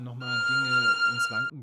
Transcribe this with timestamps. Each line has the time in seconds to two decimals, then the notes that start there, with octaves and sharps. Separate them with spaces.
0.24 F6